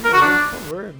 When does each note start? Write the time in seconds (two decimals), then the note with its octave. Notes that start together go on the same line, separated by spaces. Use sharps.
0.05 A#4
0.13 F#4
0.21 D4